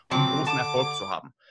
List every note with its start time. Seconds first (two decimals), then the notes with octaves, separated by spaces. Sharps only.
0.11 F3 F#3 C4 D6
0.47 D3 A5 D6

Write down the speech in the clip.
um großen Erfolg zu haben.